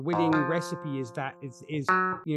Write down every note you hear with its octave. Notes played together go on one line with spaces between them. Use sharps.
G#2
F3
F#3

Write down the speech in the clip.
winning recipe is that is is you